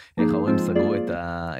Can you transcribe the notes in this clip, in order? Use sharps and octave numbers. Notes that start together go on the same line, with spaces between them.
F3 A#3 D#4 G#4
F3 G#3 C4 F4 C5
A#3 F4 G#4 D5